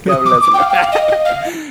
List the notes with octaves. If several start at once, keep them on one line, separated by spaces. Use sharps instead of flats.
D#6
D6
D6
G5
F5
G5
F5
D#5
D#5
F5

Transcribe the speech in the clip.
qué hablas, güey.